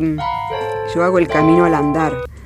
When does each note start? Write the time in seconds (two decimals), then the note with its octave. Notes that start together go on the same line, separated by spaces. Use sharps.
0.18 F5 F#5 A#5 B5
0.50 A4 C5 C#5 A5
1.29 A4 C#5 E5 G5 C6
1.99 B4 D#6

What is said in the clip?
mm, yo hago el camino al andar.